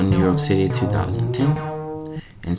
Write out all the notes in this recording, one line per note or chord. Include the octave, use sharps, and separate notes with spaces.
F3
D#3
D3
B2
G#2
F#2
A#2
B2
D#3
D#3